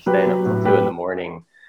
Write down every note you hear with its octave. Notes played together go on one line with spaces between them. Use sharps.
F#3 G4 B4
F#3
A2
A2 G4 B4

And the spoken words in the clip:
staying up till two in the morning,